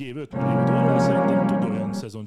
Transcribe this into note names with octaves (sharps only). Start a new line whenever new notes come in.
C3 F3 G3 G#3 A#3 C#4